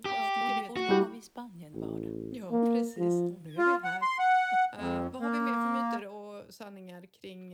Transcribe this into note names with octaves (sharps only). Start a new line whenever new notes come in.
G4
F#4
G3 E4 G4
A1
A#3
F3
F4
F#5
C6
F#5
F2
A#3